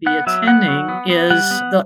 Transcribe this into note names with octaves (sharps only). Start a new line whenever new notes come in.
B3 F#5
F#3 E5
B3 F#5
F#3
B3
B3
G3 F#5
B3